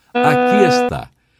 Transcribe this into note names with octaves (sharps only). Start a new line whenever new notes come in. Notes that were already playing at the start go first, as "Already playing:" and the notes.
B3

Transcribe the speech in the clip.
Aqui está.